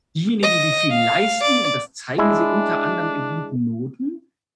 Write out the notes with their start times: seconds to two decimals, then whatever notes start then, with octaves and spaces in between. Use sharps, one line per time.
0.43 D#5
0.91 F5
1.41 D5
2.18 G#3 D4 E4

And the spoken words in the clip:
diejenigen, die viel leisten, und das zeigen sie unter anderem in guten Noten,